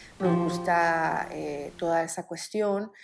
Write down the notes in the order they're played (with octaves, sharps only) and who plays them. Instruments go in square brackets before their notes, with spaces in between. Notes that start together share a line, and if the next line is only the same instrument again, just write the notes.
[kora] F3 G4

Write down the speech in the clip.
nos gusta eh, toda esa cuestión.